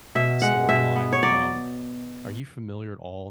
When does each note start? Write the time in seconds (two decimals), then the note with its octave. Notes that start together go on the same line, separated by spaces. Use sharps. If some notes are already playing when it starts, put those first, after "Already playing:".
0.15 B2 E5
0.42 G#3 F#5
0.69 B2 E5
0.96 B3
1.13 C#5
1.23 F#3 D5